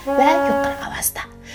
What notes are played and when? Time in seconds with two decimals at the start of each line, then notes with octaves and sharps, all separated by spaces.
0.07 C#4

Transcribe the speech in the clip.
va yuqori ovozda